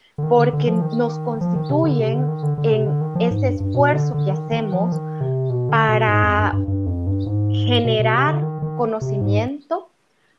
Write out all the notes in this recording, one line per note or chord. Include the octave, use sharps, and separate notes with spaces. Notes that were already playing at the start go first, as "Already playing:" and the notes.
D3
D#3
D3
D3
F3
D#3
F3
D#3
C3
D3
C3
D3
D#3
D3
D3
C3
D3
D#3
F3
G#2
G2
G2
B2
D3
D3
D#3
D#3
F3
D#3
C3
B2
D3
B2
G#2
F2
G2
G2
G2
F2
G2
G#2
B2
B2
C3
D3
D#3
D#3
C3
G#2